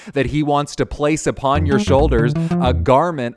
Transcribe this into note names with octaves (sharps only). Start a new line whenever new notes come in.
F2
G#3
F#2
A#1
D3
E3
F3
E2